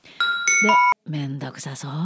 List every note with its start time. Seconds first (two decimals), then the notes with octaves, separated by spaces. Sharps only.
0.20 F6
0.48 C#7
0.69 B5